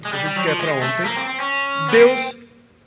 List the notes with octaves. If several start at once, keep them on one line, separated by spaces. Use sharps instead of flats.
G#3
G3
G3
F#3
F3
G#3
A3
A#3
C4
C4
C#4
B3
C4